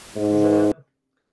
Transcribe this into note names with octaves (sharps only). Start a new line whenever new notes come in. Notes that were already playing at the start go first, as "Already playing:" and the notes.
G#2